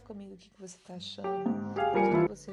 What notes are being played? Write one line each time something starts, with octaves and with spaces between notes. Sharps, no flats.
G4
G#2
G4 G#4 F5 G#5
F3 G3 A#4 G#5 C#7
E3 F3 E4 F4